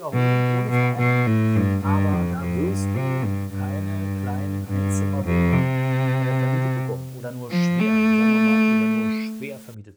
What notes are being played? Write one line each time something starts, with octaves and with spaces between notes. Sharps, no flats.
B2
B2
B2
A2
G2
G2
F2
F2
G2
C3
G2
G2
G2
F2
C3
F3
A3